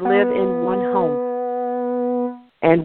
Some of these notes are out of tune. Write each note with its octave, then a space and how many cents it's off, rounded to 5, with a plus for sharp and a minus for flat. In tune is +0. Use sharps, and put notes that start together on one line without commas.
B3 -5